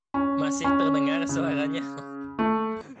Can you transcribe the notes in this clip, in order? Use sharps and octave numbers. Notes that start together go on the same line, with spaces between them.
C#4
C#4
C#3
A3